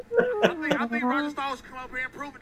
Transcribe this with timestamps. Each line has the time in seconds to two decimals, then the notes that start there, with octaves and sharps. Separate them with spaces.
0.11 A#4
0.22 B4
0.33 G#4
0.45 F4
0.56 D#4
0.68 D4
0.78 A#3
0.89 A#3
1.01 B3
1.13 D4